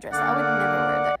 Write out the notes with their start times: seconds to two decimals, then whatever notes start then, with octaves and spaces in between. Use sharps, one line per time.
0.12 D3 A#3 D5 F#5
0.35 D5 F#5